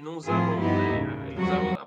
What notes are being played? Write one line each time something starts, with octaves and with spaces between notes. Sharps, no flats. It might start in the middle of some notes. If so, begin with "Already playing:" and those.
A2 F3 C4 E4 F4 G#4
G2 B3 D#4 E4 G4
D#2 A2 C#3
F2 F#3 G3 F#4